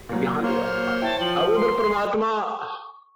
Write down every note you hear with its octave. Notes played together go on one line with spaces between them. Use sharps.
A#2 F#3
A#3 C5 C#5 C6 F6
E4 G5 A5
F3 F#7
C6